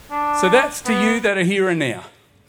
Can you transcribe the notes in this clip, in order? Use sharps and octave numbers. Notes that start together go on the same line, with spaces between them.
D4
B3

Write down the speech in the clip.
So that's to you that are here and now.